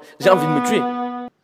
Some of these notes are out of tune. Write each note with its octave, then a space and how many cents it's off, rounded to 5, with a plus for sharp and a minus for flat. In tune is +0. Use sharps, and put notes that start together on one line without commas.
B3 -15